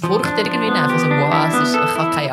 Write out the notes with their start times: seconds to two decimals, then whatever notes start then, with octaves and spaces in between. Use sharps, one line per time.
0.03 F3
0.25 D4
0.46 F3
0.68 B3
0.90 G4
1.11 D4
1.32 E4
1.53 B3
1.74 A4
1.96 E4